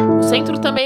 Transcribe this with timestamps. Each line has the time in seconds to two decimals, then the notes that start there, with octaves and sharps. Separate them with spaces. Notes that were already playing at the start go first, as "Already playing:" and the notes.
Already playing: A2 A4
0.08 E4